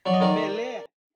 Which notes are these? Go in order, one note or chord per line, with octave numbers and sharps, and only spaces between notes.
F#3 D5
D#5
D#3 A#4 D5